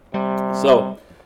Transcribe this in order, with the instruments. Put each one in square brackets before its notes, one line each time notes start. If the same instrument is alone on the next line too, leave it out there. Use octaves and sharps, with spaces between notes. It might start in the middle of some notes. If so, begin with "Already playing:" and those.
[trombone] C3 [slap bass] G3